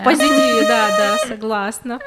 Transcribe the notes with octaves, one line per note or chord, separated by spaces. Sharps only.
D#5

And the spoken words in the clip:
в позитиве, да, да, согласна.